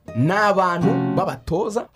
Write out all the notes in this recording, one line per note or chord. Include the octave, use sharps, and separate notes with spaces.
D#5
C3 F3 A3 C#4 F#4